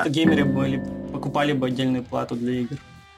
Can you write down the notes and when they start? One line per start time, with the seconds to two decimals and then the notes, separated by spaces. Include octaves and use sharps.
0.25 G1 G3 C4 A6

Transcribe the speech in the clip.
что геймеры были, покупали бы отдельную плату для игр.